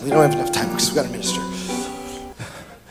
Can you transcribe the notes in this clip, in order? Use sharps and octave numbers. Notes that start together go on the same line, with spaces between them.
F4 G5
A#2 F#3 G3
F#3 C4 B4
B3 C#4 G4